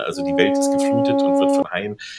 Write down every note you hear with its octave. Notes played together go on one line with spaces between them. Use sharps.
C#4